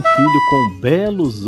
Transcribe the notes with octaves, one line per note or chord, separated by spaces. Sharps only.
E5
E5
B5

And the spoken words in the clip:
filho com belos